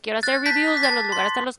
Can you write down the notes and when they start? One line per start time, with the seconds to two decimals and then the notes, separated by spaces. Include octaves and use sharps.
0.23 F#6 A6
0.46 A5 G6 B6
0.68 D6
0.77 B6
0.83 A6
0.90 A5
1.12 C6